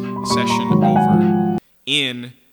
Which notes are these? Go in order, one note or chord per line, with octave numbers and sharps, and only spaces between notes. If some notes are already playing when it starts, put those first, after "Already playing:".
Already playing: B2 G3 C6 D6
B5
C6
A#2 G3 B5 C#6
A#5 C6
G#2 D#3 F#3
F5 G5
F#5 G#5
G#2 F3